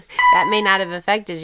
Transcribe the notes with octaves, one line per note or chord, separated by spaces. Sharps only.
B5